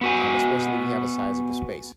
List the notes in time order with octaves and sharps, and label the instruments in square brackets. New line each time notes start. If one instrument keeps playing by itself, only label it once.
[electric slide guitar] B3 F#4 G#5